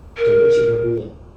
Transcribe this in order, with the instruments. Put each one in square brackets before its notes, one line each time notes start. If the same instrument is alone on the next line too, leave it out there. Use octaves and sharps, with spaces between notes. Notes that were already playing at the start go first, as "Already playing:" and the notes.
[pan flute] A#4